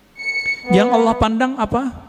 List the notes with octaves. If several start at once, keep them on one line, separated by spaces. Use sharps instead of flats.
C#7
B3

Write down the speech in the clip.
Yang Allah pandang apa?